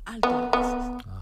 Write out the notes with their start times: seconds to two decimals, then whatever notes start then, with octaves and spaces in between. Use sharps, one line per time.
0.23 B3
0.53 B3